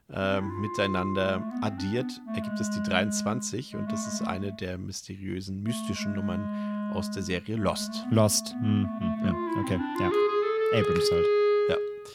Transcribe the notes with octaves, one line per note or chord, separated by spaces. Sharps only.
C4
D4
E4
F4
G#3
A3
B3
C4
D4
B3
A3
G#3
G#3
A3
G#3
A3
A3
G#3
A3
G#3
A3
B3
A3
B3
A3
A3
A3
F4
E4
C4
D4
F4
G#4
G#4
A4
A4
G#4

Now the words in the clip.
äh, miteinander addiert, ergibt es die 23. Und das ist eine der mysteriösen, mystischen Nummern aus der Serie Lost. Lost. Hm, hm, Ja. Okay, ja. Abrams halt. Ja.